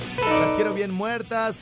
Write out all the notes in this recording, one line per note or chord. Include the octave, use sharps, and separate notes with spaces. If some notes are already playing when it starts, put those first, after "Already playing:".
D#4 A4 B4 D5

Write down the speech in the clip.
Las quiero bien muertas.